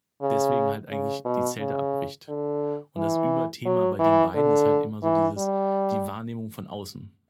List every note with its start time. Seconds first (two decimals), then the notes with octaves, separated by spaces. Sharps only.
0.22 C#3
0.91 C#3
1.25 B2
1.59 C#3
2.29 D3
2.97 E3
3.65 F#3
4.00 E3
4.35 D3
5.03 E3
5.38 G3